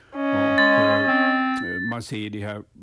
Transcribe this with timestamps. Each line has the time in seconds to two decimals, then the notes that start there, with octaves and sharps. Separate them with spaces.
0.16 C#4 D#5
0.58 G#3 A6
1.08 C4